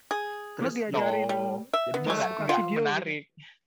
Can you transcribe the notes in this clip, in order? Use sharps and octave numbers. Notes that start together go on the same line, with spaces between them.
G#4
G3
E5
B3
A3
F4